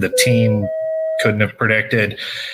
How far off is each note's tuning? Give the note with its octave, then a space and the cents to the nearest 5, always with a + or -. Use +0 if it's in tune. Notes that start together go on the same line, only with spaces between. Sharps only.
B4 +35
D#5 +45